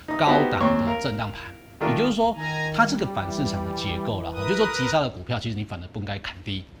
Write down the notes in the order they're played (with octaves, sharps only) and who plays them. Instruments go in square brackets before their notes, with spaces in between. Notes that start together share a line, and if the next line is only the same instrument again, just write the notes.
[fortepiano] D#4 D#6
B3 D#4 F#4 G4 C5 E5
D#2 C4 C5 C#5 C#6
A#4 F5
D#3 A3 D4 F4 A#4
[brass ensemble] D#3 [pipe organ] G#5 A#5
[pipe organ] G3
[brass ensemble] E3
[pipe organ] A#4 B4 D#6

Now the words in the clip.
高档的震荡盘，也就是说它这个反市场的结构了哈，就是说急杀的股票，其实你反而不应该砍低，